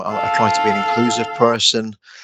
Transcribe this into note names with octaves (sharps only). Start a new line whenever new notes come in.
A4 F5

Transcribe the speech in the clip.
i try to be an inclusive person.